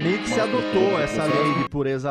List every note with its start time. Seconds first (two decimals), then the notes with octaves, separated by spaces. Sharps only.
0.01 G#2 G3 G#4
0.30 C5 D5 B5
0.58 D#4
1.28 A#2 E3 C#6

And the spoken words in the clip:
Meio que se adotou essa lei de pureza é.